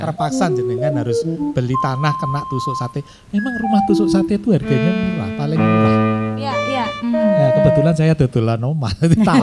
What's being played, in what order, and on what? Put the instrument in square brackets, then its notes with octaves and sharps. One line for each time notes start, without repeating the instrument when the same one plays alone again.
[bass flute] F5
C4
F#4
D#5
D4
A#4
E3
D4
[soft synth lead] C6
G#6
G5
E4
[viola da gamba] A3
A2
D5
[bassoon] D#4